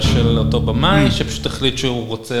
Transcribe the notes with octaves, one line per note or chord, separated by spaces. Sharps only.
A1 D2 A2 D3